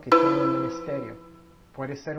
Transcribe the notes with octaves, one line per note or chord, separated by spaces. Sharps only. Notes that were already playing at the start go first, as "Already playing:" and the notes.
F3 E4 B4